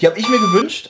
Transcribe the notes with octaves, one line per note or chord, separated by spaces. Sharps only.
D6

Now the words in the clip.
Die habe ich mir gewünscht.